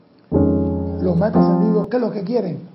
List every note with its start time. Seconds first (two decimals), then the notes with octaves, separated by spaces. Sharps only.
0.32 F2 D#3 G#3 C#4
1.34 F3 C4 F4